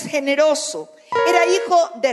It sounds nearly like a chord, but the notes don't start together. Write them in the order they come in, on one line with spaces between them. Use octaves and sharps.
B5 A#4 C#5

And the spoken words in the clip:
generoso. Era hijo de